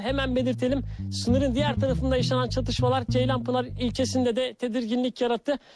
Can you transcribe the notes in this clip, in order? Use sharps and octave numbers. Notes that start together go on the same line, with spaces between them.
A#1
A#2
G#1
G2
B1 G2 G3
B2 G#3
A#3
G#2 G#3
C#2 E3
B2 E3
G#1
G#2 B2 B3
A#1 A#2 A#3
A#2
G1
G2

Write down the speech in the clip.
Hemen belirtelim sınırın diğer tarafında yaşanan çatışmalar Ceylanpınar ilçesinde de tedirginlik yarattı.